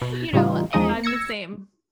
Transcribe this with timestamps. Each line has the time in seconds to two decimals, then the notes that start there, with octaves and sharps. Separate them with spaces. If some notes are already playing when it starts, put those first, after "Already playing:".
0.02 B2
0.33 A2 C#3 E3 G3 D#4 F4
0.73 E2 F3 G#3 D#4 D#5 D#6
1.03 E6 G#6 A#6 C#7